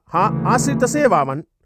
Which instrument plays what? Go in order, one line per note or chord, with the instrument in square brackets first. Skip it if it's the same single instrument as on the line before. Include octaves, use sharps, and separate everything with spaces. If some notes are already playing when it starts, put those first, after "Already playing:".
[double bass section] D2 C#3 E3 A#3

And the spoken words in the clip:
හා ආශ්‍රිත සේවාවන්